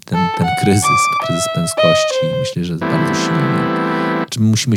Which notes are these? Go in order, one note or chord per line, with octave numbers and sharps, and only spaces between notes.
A4
F#5
D6
E5
D#5
C5
E3 G3 A3 B3 C4 E4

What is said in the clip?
ten, ten kryzys, kryzys męskości, myślę, że jest bardzo silny. Znaczy, my musimy